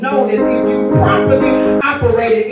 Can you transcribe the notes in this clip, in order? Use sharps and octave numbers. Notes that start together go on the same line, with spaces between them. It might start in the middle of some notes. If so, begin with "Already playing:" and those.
G#3
C4 D#4
G#3
C4 D#4
G#3
C4 D#4
G#3